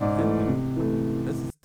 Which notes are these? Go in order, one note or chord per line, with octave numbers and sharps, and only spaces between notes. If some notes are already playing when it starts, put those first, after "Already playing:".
Already playing: G#2 D5
E3 A3
C3
E3 A3